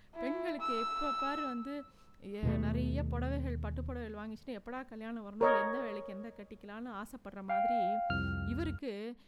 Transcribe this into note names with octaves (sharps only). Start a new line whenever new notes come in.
E4
E6
D#2 B2 A3
A#4 C#5 D#5
F5 G5
C2 F2 F6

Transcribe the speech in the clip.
பெண்களுக்கு எப்போ பாரு வந்து நிறைய புடவைகள் பட்டு புடவைகள் எப்படா கல்யாணம் வரணும் எந்த வேலைக்கு எந்த கட்டிக்கலாம்னு ஆசைப்படுற மாதிரி இவருக்கு